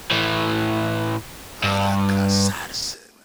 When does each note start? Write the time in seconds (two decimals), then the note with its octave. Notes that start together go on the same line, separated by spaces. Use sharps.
0.11 A2 E3
1.63 G2